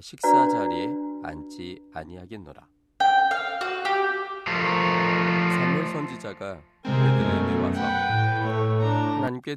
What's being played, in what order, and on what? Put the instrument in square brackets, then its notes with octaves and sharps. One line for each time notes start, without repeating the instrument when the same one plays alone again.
[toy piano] D4 F#4 B4 D5 A#5
[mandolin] G5
F5
F#4
G4
[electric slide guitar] F3 A3 F4 A#4
[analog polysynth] C3 G#3 C4 [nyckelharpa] A#4 G#5
[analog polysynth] F#2 B2 A3
[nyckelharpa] B4 G5 [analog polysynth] F#5
[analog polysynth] A2
[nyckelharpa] A3 C#5
D4 A#5